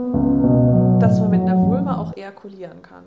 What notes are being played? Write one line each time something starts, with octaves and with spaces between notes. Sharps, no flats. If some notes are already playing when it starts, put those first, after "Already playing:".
Already playing: B3
C#2
B2
F#3
A2
F#3
A1